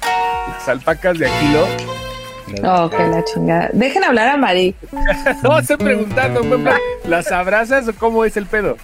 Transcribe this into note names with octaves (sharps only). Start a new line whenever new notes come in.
F#4 A#4 A#5
A#1 F#4 A4 B4 F5 A5
C5
A4 F5 A#5 E6 A6
C#4 A5
B2
G#3
A#2
B2
D3
B4
B3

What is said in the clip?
Las alpacas de Aquilo. Oh, que la chingada. Dejen hablar a Mari. No, estoy preguntando, en buen plan. ¿Las abrazas o cómo es el pedo?